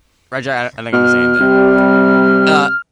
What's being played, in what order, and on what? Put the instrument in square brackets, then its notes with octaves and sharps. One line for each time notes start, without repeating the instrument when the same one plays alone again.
[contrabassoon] B2 [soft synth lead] F6
[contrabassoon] C3 [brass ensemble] G3